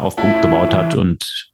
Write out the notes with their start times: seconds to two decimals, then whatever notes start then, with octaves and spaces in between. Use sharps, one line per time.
0.17 A3 E4
0.35 A2
0.51 A2
0.69 E3